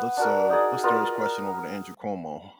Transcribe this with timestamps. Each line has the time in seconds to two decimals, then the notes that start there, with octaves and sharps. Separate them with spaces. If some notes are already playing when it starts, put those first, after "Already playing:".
Already playing: B3 B4
0.17 D4 F#4 A#4
0.50 D#4 G#4 D5
0.83 B3 F4 A#4 D5